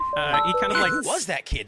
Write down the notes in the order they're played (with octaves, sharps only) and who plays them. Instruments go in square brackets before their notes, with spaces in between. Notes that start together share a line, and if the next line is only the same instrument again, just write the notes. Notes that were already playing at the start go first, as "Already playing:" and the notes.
Already playing: [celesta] C6
D5
[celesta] A5 [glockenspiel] E6
[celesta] B4
[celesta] C6 [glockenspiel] F#6